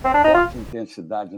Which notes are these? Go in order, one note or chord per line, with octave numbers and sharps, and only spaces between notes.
C4
D4
D#4
F4